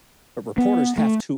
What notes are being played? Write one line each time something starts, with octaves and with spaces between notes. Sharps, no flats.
B3
A3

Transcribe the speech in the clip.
but reporters have to